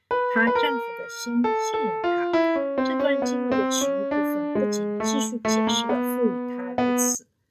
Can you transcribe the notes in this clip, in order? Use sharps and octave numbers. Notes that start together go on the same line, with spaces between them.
B4
B4
A#4
A4
A4
F4
E4
C#4
C4
C#4
B3
C4
C#4
D4
G#3
A3
A3
A#3
B3
B3